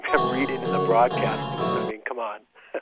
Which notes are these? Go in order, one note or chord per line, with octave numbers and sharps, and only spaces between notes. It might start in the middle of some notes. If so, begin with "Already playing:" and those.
F#4
C2 C3 E3 G#3 G4
F#2 D3 F#3
D2 C#3 E3 G#3 F4
E4
F4
E2 B2 F#3 A3 E4